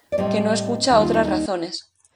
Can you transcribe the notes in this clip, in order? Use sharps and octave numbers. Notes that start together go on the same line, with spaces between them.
D5
A2 G3 C4 D#5
D#2 D#3 G3
F4
D#4
D#4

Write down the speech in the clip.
que no escucha otras razones.